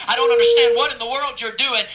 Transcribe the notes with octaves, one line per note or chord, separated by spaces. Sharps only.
A#4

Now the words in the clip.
I don't understand what in the world you're doing.